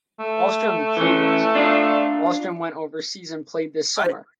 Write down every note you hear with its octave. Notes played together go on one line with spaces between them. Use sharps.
A3
E3 C#4
D4 F4 D5